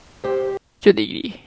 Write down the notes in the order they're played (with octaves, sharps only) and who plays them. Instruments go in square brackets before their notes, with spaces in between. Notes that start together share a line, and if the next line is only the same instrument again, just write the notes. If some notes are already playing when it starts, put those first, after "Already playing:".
[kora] G4 [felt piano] C5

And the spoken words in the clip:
就离离。